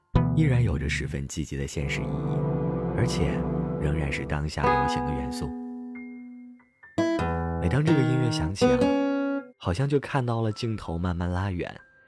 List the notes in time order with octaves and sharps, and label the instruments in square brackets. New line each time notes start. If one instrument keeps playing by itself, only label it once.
[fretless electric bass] D2 B2 E3 B3
[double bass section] C2 D3 E3 F3 B3
[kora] B3 G#4
[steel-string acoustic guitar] E4
E2
D#3
B3
C#4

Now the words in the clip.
依然有着十分积极的现实意义，而且仍然是当下流行的元素。每当这个音乐响起啊，好像就看到了镜头慢慢拉远，